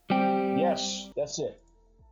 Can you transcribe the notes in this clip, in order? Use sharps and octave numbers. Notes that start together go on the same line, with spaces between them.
G3 C4 G4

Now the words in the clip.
Yes, that's it.